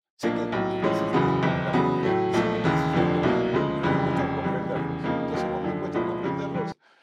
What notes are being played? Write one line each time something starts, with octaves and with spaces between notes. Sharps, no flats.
B1 A#2 F3 A#3 D4
B1 A2 F#3
A1 A2 F3 G#3 C#4
F#1 E2 C#3 F#3 B3
G1 F2 C3
E2 C#3 F#3 B3
A2 F#3 A3
B1 A#2 F3 A3
D#2 C#3 E3
F1 F2 D3 F3
C2 B2 F#3 A#3
D2 C#3 F3 G#3
F#1 F2 C#3 E3 G3
F1 F2 C#3
F2 C#3 E3 G3
F1 E2 C#3
F2 C#3 F3 A#3 D#4
D#2 D#3 F#3 A#3
F#2 D3 F3
C2 A#2 F3 G#3 B3
F2 C#3 F3
E3 G3